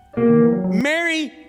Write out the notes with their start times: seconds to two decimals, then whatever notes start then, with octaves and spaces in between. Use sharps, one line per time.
0.17 B2 A#3
0.30 D#3
0.41 E3
0.52 F#3
0.64 F#3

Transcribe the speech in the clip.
Mary